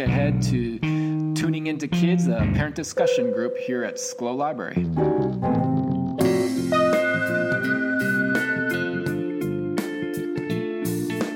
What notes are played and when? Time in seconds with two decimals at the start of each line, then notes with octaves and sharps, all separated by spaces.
0.06 B1 D3
0.83 D#3
1.92 F3
2.39 D2 G2 B2 D3
2.97 B4 C5
4.96 C#4 D#4 F#4 G4 D5
5.42 C3 G#3 A3 B3
5.58 C3
6.18 A2 A#3 F#4 C#5 D5
6.72 D#5 F#6